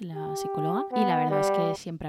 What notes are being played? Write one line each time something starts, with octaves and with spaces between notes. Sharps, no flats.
G4
B3
G3